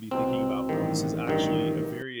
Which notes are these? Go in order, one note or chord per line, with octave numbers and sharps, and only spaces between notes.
C2 B2 C4
A1 G2 D#3
A1 G2 D#3